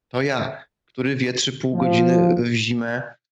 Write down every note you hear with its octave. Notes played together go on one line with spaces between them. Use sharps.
F3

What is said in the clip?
To ja, który wietrzy pół godziny w zimę